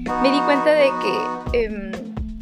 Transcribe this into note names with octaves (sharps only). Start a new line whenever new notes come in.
B3 D#4 F#4
B3 D#4 F#4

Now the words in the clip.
me di cuenta de que em,